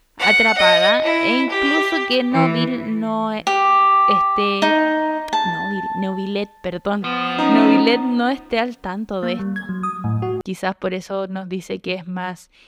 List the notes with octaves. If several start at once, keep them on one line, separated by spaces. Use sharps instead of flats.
F#5
D#5
E4
G4
E3
G4
D#4
A5
F3 B3
C#4 D#4 A#5
A#3
G3
G#6
F#3
D#6
A2
F#4